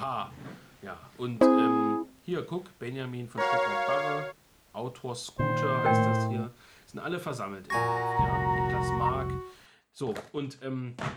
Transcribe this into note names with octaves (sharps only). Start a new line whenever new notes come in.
C4 E4 G#4 C5
F#4 A#4 C#5 F5
A#2 D#3 C5
A2 A#4 D#5 G5
A#2 F#4 G#5 A#5 C#6
F1 C2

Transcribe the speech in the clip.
Ha, ha. Ja, und ähm, hier, guck, Benjamin von Stuckrad-Barre, Autor Scooter heißt das hier, sind alle versammelt in dem Heft, ja. Niklas Mark. So, und ähm,